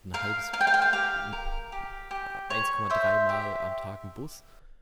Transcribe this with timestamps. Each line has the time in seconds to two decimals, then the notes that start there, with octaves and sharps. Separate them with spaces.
0.14 A#4 F5
0.53 A#4 F5
0.61 G5
0.67 F5
0.74 G5
0.82 F5
0.93 G4 F5
1.33 A#4
1.72 G4
2.11 G4
2.50 C#5
2.90 C5 E5
3.29 G4 E5